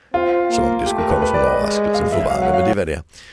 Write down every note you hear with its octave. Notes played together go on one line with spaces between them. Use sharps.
C4 F4
A#3
A3 G4
A#4
B4
B4
D5
D#5
G#3
F5
E5
F#3 F5
F#5
F5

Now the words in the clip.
Som om det skulle komme som en overraskelse for Ja. barnet, men det er, hvad det er.